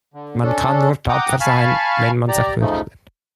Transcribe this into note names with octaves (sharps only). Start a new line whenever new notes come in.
D3
C#4 D4 A4
F#5 G5 A#5 D6 D#6
F5 G#5 A5 B5 C#6 F6
G4 D5 A#5
C#3 F3 A3 D#4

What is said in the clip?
man kann nur tapfer sein, wenn man sich fürchtet.